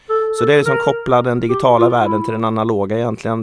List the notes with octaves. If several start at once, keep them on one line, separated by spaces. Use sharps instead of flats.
A4
A4
A#4
G4
F4
E4